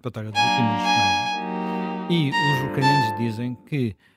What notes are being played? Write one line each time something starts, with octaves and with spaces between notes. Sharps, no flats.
F#3 A#3 D4 G#5
G#5
F#3 A#3 D#4 G4
G2 D3 F3 A#5
A5